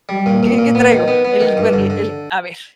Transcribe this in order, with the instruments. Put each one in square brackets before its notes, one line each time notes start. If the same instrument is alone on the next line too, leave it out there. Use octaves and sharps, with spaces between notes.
[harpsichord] G3
A#2
A#2
A#2
B3
D#3
B3
B3
D#3
G2
D3
D3